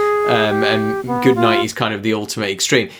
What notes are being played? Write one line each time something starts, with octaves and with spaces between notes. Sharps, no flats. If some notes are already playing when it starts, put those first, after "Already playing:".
Already playing: G#4
G4
B3
F4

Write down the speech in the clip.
Um, and Goodnight is kind of the ultimate extreme.